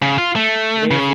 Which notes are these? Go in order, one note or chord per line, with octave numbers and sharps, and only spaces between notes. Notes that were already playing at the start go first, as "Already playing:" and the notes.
C#3
F4
A3
C#3